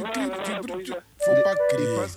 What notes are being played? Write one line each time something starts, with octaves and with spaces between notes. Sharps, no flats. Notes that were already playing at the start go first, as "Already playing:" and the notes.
D5
B4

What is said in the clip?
ouais, tu tu- il- Faut Il- pas crier. Il pense